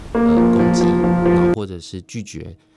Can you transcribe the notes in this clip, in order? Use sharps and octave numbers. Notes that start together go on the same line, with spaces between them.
A#3
F3
F3
F3
F3
F3